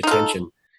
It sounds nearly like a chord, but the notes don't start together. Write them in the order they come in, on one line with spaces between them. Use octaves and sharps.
D#4 F4 A4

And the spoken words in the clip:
attention